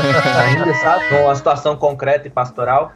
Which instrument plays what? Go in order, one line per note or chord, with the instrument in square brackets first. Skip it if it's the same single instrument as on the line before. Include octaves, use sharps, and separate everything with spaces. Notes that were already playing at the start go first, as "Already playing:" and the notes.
Already playing: [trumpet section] C#4
[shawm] E5
F#5
B5
[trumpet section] D#4 [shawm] A#5
[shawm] B5
A#5
B4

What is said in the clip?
ainda, sabe? Uma situação concreta e pastoral.